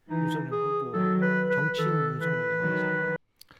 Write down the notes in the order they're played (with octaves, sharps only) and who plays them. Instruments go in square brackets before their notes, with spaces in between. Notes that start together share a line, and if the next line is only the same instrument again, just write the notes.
[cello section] E3 [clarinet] D#4
[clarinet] G#4
[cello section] D#3 F#3 [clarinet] A4
[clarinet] B4
B4
[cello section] D#3 [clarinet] A4
[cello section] E3 [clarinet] B4
[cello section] D#3 F#3